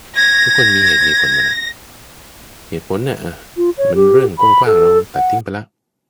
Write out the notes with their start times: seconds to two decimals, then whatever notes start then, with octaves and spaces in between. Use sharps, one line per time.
0.16 G#6 A#6
3.57 F4
3.78 C#5
3.95 G4
4.38 B5
4.66 A4
5.15 F#5